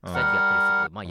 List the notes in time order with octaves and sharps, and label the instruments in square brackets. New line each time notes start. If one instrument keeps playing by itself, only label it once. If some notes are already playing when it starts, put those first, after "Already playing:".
[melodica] G3 A#4 F#5